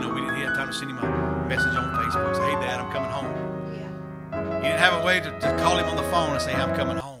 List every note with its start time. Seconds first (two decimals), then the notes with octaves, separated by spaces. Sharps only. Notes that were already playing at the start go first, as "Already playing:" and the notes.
Already playing: C3 E3 A3 D#4
0.11 C#6
0.29 G#6
0.47 F#6
1.02 E2 C3 D#3 F#3
1.57 F#6
1.76 E6
1.94 D#6
2.12 G#2 F#3 C#4 D#6
2.26 C#6
2.40 C6
2.53 A5
2.68 F#5
2.95 E5
3.22 C3 D#3 F#3 D#5
4.32 F#2 E3 G#3 E5
4.51 E5
4.64 E5
4.69 D#5
4.80 E5
4.88 D#5
5.43 E2 C#3 E3 C4 E5
5.61 D#5
5.79 D#5
5.98 C#5
6.16 D#5
6.34 D#5
6.53 F#2 E3 C4 E4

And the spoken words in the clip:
know, we didn't have time to send him a message on Facebook, say, hey, Dad, I'm coming home. Yeah. He didn't have a way to, to call him on the phone and say, hey, I'm coming home.